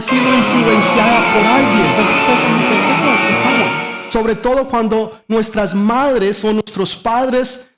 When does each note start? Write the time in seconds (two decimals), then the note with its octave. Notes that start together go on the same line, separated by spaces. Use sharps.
0.09 E2 C5
0.16 B4
0.24 C#3 F#3 C5
0.38 G#2
0.52 E3
0.68 A#2 C#5
0.81 F3 C#5
0.97 G#2 C5
1.05 B4
1.11 F3 A#4
1.26 A2 A4
1.40 F3 A4
1.55 A#2
1.70 F3
1.84 F#2 A4
1.99 D3 G#4
2.02 F#3
2.14 F#2 A4
2.29 D#3 F#3
2.43 E2
2.58 B2 F#3
2.72 G2 A#4
2.83 G#4
2.86 E3 A4
3.02 A2
3.17 F#3
3.30 A#2
3.42 A4
3.46 F#3 A#4